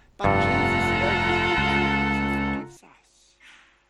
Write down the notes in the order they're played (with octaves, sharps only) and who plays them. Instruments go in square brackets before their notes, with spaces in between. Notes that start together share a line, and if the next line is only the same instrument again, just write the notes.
[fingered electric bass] F1 [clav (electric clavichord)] G2 [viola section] F4 F#5 A#5 [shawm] A4
[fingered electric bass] C#2